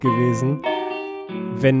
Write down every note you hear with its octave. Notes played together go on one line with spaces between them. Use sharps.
E3 C4 C6
D#4 F#4 G4 D#5 A#5
G4
A2 F#3